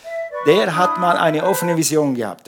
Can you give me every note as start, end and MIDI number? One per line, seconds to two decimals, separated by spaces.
0.04 0.29 76
0.31 0.60 71
0.31 0.60 74
0.31 0.60 85
0.71 1.20 62
0.71 1.20 64
0.71 1.20 83
0.71 1.20 87
1.23 1.31 76
1.23 1.31 83
1.36 1.72 71
1.36 1.72 72
1.36 1.72 81